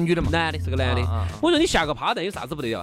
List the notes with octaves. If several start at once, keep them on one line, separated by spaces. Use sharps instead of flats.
F2 A#3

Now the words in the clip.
女的嘛？男的，是个男的。我说你下个趴蛋有啥子不得了？